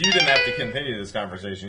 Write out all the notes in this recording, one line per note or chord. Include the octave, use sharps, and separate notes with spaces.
A#5
F5
G5
G#4
B4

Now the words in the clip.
You didn't have to continue this conversation.